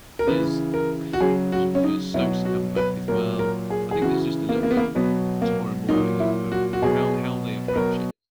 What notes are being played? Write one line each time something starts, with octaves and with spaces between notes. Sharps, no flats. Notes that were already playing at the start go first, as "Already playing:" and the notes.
A#4
C#3 E3 B4
A#4
F#4
C#3 F#3 G#4
F#4
C#4
D#4
B2 F#3 E4
F#4
B4
A#2 F#3 A#4
A#4
G#4
G#4
C#3 E3 F#4
A#3
B3
A#3
B3
A#3
B2 F#3 B3
A#3
A#2 F#3 D#4
E4
F#4
F#4
B2 F#3 G#4
B4
B2 F#3 A#4